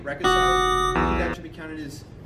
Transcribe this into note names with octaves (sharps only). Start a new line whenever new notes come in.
F1 F#4 D6 D#6
B1 E2 E6